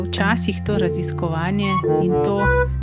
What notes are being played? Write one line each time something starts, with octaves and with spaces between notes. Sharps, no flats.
C#6
D#3
D3
B4